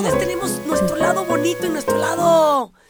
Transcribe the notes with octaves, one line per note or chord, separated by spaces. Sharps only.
C5
C#2 B4 C#5
C3 F3 G#3
F#2 C5 D5
C#3 F#3 A3 C#5 D#5
A#2 B4 C#5
F3 A3
G#2 A#4 C5
D#3 G3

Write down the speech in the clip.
todos tenemos nuestro lado bonito y nuestro lado